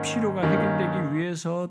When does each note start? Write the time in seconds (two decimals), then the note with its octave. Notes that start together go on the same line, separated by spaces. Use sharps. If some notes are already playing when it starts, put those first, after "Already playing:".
Already playing: G#2 D#3 A#3 C#4
0.43 G2 D#3 A#3 C#4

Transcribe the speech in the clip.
필요가 해결되기 위해서